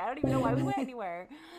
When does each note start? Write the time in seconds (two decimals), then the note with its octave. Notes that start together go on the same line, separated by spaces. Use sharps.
0.23 C3 C4
0.45 C3 C#4